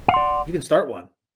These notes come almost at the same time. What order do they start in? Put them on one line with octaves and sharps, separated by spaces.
F5 F#5 C6 D5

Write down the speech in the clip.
you can start one,